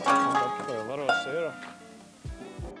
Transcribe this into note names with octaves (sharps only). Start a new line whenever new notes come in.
C#3 G3 C#4
G#4
F5